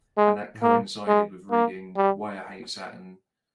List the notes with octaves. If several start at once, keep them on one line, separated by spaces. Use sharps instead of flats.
G#3
A#3
G#3
A#3
G3